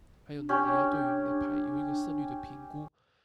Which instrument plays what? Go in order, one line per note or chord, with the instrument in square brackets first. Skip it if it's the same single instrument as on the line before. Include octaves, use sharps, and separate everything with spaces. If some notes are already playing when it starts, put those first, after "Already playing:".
[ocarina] D4
[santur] C#4 G4